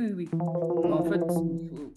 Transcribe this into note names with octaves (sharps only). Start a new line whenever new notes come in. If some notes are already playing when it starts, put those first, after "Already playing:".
Already playing: C#3
E3
F3
E3
F3
E3
F3
E3
F3
E3
F3
E3
F3
E3
F3
E3